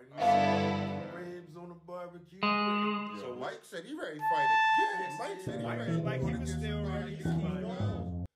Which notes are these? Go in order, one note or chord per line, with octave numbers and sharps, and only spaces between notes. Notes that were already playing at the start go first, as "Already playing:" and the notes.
G2 D3 B3 E4 A4 E5 F5
G#3
A5
A#2
E3
C3
D#2
E2
F#3
G#2
F2